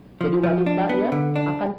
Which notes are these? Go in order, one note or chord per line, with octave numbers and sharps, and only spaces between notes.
F3
F3
D4
B3
D3
D4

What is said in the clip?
Jadi wanitanya akan